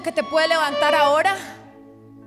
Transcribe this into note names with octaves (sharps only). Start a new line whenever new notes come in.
C#6
D5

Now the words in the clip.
que te puede levantar ahora.